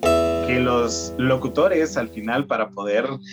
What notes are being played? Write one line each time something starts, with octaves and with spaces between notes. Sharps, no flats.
E2 E5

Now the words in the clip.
que los locutores al final para poder